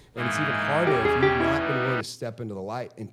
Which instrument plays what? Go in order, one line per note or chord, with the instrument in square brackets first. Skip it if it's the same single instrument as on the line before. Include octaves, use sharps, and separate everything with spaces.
[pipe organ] G#2 E3 A#3 D#4
[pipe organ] E2 C#3 G3 C#4 [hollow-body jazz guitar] G4
[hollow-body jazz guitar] G#4
G4
E4
[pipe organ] B2 G3 B3 D#4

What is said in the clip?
And it's even harder if you've not been willing to step into the light and